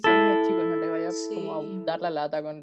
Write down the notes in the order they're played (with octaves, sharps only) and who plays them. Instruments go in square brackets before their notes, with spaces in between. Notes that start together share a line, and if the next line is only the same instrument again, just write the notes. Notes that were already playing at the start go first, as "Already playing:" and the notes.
[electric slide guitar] E4 A4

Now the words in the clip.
son niños chicos, no les vaya como a dar la lata con